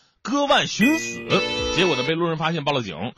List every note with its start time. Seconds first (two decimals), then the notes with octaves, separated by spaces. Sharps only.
0.81 A#2 B6 D#7
1.30 D4 A4 B4